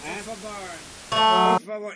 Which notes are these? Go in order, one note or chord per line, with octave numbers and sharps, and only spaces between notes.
A3
F#3